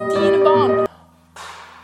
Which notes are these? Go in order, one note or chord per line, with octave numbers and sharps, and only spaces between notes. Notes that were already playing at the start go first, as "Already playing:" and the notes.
Already playing: A#2 G3 D#5
G3 D5
D5
A#2
D#5